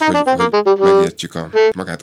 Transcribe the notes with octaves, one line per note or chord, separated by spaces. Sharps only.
D#4
D4
C4
A#3
G#3
G3
G3
A3